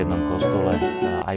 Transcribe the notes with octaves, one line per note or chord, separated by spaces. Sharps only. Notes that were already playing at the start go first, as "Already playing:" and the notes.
Already playing: D2
D3
B2 C#5
A3
F#4
F#4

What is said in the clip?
jednom kostole aj